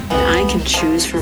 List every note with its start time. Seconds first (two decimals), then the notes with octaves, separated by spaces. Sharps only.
0.10 E3 B3
0.74 F3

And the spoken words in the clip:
and I can choose for